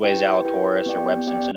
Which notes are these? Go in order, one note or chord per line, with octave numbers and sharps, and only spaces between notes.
E4 G4 B4 G5
E4 G4 B4 G5
B3 G4 D5 G5
B3 G4 D5 G5